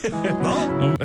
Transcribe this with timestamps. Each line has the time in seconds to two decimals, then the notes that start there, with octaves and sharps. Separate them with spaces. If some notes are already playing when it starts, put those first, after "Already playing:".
0.12 E3 G#3
0.26 F#3 G#3
0.40 F#3 B3
0.54 F#3 C#4
0.69 C#3 E4